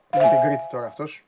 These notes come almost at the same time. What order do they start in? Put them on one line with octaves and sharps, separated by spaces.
F5 C5 E5 G#5